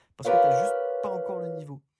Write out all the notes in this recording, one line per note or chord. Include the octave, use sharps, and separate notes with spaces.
F4 G4 A#4 B4 C#5 F5